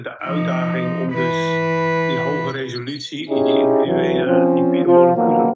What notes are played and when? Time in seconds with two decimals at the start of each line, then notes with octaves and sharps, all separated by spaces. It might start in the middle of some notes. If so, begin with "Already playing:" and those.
0.24 F3 D#4
1.11 E3 B4
3.28 C#4 D#4 E4 G4 G#4
3.86 D2 E3 F#3
4.26 F3 C4 C#4
4.84 F3
5.16 A#2 D#3 F3 F#3 A#3 B3